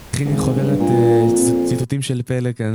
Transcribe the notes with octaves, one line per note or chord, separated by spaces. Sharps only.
G#1
G2
A#2
F2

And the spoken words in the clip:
הכיני חוברת אה, ציטוט- ציטוטים של פלא כאן.